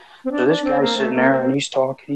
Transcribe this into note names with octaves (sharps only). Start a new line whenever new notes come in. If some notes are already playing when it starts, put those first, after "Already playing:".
C4
D4
D4
C4
A#3
A3
A#3
C4